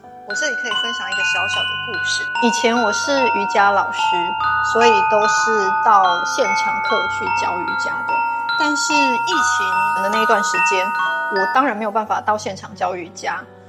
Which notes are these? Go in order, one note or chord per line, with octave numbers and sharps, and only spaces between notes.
F#6
C6 F#7
F#6 F7
D#7
F7
C6 F#7
F#6
A#5 F7
F6
A#5
F6
A5 F7
D#6 F#6
A5 D#7
D#6 F#6
A5
C#6 F6
A5 C#7
C#6 F6
A#5
F6
A#5
F6
A#5
D#6 F#6
A#5
D#6 F#6
A#5 A#6
C#6 F#6
A#5 A6